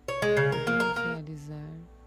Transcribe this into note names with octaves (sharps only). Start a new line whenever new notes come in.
C#5
G#3
C#3
A#4
A#3
A#4
A#3